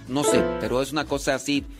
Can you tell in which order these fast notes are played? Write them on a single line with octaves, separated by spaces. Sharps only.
A4 E4 B3 F3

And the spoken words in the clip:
No sé. Pero es una cosa así.